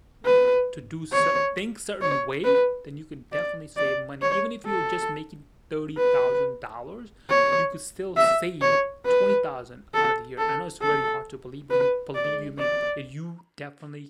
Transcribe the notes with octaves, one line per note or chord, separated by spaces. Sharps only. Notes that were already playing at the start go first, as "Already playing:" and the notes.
B4
C#5
C#5
B4
D5
D5
C#5
A4
B4
C#5
E5
C#5
B4
A4
A4
A4
B4
D5
D5